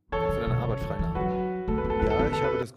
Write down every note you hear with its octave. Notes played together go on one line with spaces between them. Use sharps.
E3 A4 C#5
C#3
B2
C#3
E3
E3
F#3 F#4 B4
A3 A4
B4
B3
A4
E4 B4
A4
B3 B4
A4
B4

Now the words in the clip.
Kannst du deiner Arbeit frei nachgehen? Ja, ich habe das